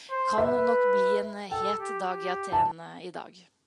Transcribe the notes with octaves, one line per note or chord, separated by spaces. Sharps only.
C5
B4 E5
A4 G5
G4
G4
A5